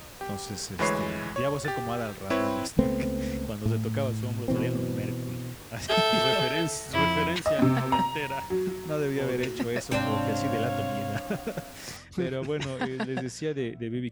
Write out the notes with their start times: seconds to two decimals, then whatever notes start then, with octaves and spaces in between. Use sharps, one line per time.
0.21 G4
0.79 D2 E3 G#3 B4 C#5 C7
1.36 C#5
1.65 G4 A6
2.30 C4 E4 B4 C#5
2.79 C#2 A3 B3 C4
3.66 A2
4.48 B2 E3 C4
5.88 A4 E5 G6
6.92 F2 E4
7.46 D#5
7.62 C3
7.92 A#5
8.50 F#3
9.91 G#2 C3 C4 D4 C5 C#5 F5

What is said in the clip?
Entonces, este, ya voy a ser como Adal Ramones, ¿no? Que cuando se tocaba su hombro salían los Mercury. Así, Referen- referencia noventera. no debía haber hecho eso porque así delato mi edad. Pero bueno, eh, les decía de B.B.